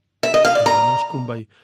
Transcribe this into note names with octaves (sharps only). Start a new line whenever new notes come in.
E5
D#5
F5
D5
A#5